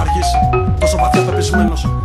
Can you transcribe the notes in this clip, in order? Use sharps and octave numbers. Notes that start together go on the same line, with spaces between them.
G#5
F5
F#5
F#4
D#5
F#5
F#4
G#4
G#3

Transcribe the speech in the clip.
αργήσει. Τόσο βαθιά πεπισμένος.